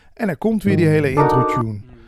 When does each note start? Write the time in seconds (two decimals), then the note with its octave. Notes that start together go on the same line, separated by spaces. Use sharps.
0.67 G#2 D#3
1.17 D4 D#4 F#4 A4 A#4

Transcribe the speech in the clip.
En er komt weer die hele intro-tune.